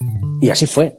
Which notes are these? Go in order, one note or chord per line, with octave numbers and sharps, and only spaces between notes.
B2
A2
G2
D3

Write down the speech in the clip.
Y así fue.